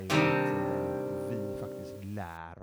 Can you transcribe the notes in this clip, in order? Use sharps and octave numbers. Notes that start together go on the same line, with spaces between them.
C3 D#3 G3 C4 D4